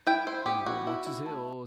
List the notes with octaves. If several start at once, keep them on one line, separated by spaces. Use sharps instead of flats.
E4 G5
E4 C5
B3 G4
E4 F#4
E4
E4
A3